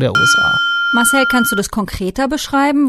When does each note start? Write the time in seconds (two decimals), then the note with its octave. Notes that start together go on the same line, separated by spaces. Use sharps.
0.15 F6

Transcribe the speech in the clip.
der USA. Marcel, kannst du das konkreter beschreiben?